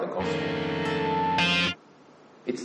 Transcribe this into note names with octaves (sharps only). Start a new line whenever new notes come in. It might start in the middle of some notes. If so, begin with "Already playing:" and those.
F2 D#3 A3 A#3 C#4
A4
F4 C5